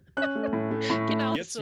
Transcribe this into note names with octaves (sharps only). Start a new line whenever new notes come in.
C#4 F#6
A3
A2
A3
A2 C#6
A3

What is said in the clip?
genau Jetzt so.